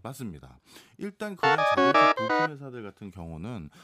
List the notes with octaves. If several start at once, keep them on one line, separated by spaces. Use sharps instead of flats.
A4 A#4 F5 F#5 A5 C#6
D5 D#5 G#5
C#4 F#4 C#5
D#4 A#4 D5 E5 G#5 D6
C5
D#4 B4 F#5